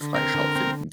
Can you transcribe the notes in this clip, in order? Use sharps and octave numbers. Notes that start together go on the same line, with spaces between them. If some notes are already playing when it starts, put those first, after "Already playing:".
Already playing: D3
C4 A#4
D3
C4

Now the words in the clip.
freischaufeln im